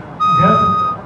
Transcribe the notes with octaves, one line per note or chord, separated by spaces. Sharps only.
D#6